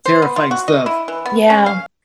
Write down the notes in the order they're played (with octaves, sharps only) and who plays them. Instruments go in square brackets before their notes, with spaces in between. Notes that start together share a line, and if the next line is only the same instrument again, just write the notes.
[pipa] C5
B3
F4
F#4
D#5
E4
E3
B3
C#4
F5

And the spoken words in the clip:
Terrifying stuff. Yeah.